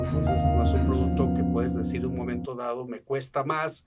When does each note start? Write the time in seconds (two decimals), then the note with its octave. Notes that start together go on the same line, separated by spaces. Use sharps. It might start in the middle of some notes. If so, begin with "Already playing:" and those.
Already playing: F1 D#5
0.09 D#2 D#3
0.27 F1 F5
0.44 D#2 D#3
0.63 F#2
0.80 F3 B3 D#4
0.97 F#2
1.15 F3 B3 D#4